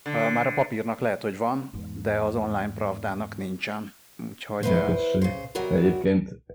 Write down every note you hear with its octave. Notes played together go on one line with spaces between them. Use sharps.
D3
E2 G#2
E2 E4 B4 C5
C#3 C5
C3 F#3 G3 F#4 A#4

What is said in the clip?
Már a papírnak lehet, hogy van, de az online Pravdának nincsen. Úgyhogy Tessék. Egyébként